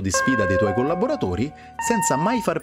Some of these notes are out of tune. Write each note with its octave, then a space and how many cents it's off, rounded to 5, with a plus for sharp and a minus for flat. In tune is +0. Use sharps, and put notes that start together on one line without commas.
C5 +35
F#5 +5
A#5 -25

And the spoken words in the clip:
di sfida dei tuoi collaboratori senza mai far